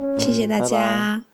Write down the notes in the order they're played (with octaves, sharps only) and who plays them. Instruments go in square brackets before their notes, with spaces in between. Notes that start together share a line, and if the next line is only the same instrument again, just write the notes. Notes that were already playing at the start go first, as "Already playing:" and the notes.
Already playing: [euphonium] C#4
[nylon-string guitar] A#2